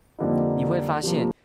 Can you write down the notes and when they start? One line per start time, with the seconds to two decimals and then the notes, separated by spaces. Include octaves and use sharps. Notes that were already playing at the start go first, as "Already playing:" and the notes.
0.19 F2 D3 G3 A#3 D#4
1.03 C3 F3 A#3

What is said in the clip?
你会发现。